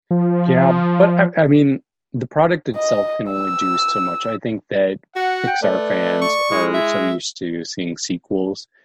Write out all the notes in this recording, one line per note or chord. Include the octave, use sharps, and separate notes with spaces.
F3
D#5
E6
F#4 F#5
G5
A3 B4 D5
C#6
G#3 E4
E5